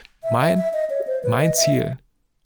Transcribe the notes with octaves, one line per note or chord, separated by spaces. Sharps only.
E5
E5
E5
D#5
C#5
C5
B4
D#5
E5